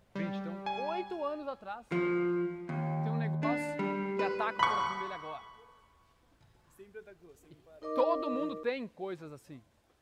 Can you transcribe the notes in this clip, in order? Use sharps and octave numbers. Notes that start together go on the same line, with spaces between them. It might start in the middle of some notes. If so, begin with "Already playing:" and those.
G3
G#5
F3
D#2
D4
G3
B4
B5 C#6
D#4 A#4 D#5 D6